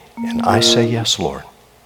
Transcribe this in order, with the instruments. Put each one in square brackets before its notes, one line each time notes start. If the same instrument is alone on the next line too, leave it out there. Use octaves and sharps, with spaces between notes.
[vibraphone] A#3
F4 A#4 D#5
D#4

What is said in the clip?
and I say, Yes, Lord.